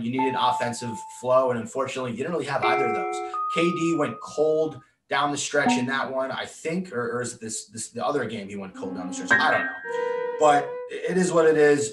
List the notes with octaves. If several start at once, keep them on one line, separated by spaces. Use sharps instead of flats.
A5
F4 G#4 F#5 E6 C7 D7
D#6
B3 A#5
C4 C#4
G6 G#6 A#6
A#4 B4
B4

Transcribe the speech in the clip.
You need an offensive flow, and unfortunately, you didn't really have either of those. KD went cold down the stretch in that one, I think, or, or is it this this the other game he went cold down the stretch? I don't know. But it is what it is.